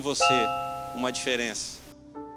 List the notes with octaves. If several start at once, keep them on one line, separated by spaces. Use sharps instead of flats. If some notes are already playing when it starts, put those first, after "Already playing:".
C5 F5 G#5 E6 E7 F7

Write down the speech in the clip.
você uma diferença.